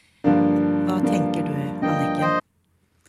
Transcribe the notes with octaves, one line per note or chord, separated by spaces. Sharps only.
G2 D3 F3 A#3 D4
G2 D3 F3 A#3 D4
G2 D3 F3 A#3 D4 D#5 G5
C5 D#5